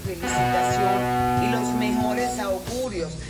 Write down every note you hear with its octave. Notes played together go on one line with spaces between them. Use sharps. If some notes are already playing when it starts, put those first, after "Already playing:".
B3 F#4